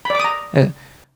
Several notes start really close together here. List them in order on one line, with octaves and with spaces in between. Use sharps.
B5 D5 D6 D#6 A#5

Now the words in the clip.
เออ